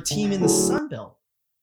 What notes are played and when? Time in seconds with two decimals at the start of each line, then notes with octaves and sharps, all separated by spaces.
0.11 D3
0.40 F#3 A3 E4 G#4